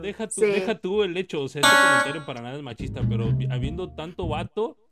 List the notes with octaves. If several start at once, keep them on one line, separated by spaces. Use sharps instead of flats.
C#4 D4
G#1 D#4
A#2 G#3
C3 G#3
D#2 A#3
A#1 G2